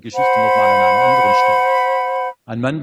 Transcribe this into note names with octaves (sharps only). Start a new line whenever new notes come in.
C5 F#5 B5